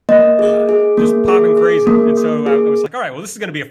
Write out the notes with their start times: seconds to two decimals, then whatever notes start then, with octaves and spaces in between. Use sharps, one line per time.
0.09 A#3 D#5
0.39 G#4
0.69 G#4
0.97 A#3
1.28 G#4
1.57 G#4
1.87 A#3
2.17 A#3
2.46 G#4